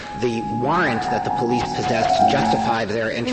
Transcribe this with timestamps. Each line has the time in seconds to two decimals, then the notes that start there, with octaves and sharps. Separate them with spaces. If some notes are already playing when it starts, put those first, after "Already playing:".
Already playing: G#5
0.41 D3 F3 G#3 B3
0.86 G5
0.97 F#5
1.08 G#5
1.19 G5
1.30 D3 F#3 B3 G#5
1.49 G#5
1.62 G5
1.76 F#5
1.90 E5
2.00 F5
2.10 F#5
2.19 A2 F3 A3 G5
2.42 G#5